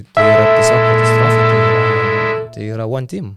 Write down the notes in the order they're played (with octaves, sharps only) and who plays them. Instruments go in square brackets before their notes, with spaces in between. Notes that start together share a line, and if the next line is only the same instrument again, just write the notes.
[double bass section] A#2 [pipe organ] G#3 D4 E4 [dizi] A4 [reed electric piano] E5